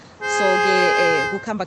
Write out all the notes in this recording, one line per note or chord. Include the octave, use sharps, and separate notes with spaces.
G#4 C5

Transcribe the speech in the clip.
So ke eh kukhamba